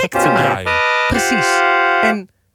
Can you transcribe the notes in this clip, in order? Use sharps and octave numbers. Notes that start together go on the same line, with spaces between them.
B2 C#4 F4 G4 C5
B4 D#5 A5 D6 D#6 F6
F4 G4 C5 F5 F#5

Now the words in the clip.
gek te, draaien. Precies. En